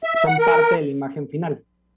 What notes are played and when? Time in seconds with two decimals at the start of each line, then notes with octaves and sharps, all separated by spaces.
0.03 E5
0.15 E5
0.27 F#5
0.39 A#4